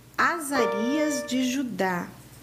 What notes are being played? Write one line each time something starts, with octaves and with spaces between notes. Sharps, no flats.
E6
A#4 D5 D6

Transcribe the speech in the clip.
Azarias de Judá.